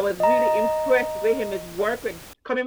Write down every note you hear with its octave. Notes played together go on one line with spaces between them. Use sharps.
D#5 A#5